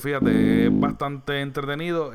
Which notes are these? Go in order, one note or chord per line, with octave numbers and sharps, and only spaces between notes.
G#1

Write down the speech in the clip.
Fíjate, es bastante entretenido.